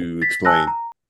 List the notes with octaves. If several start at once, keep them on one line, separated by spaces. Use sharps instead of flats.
A6 B6
G#5 A5 E6 F#6 A#6
A#5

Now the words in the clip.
you explain.